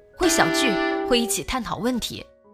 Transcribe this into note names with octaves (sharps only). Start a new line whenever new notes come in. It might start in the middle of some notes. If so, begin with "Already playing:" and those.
D4 E4 G4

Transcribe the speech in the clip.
会小聚，会一起探讨问题。